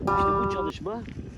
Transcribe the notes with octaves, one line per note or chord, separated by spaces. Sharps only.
G3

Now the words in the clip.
İşte bu çalışma